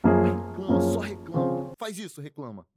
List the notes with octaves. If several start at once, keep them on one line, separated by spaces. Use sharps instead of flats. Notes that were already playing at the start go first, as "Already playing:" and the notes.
F#2 F3 A#3 C#4 G#4
F#2 F3 A#3 C#4 G#4
C#3 F3 C4 F4 C5